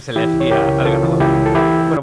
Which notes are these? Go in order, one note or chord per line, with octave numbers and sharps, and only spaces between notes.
E3 E4 G4
C#2
C#5
C#3 G4 A#4
C#2
C#3 F4 A4
E3
C#2 E4 G4
C#2
A4
E3 E4 G4
E3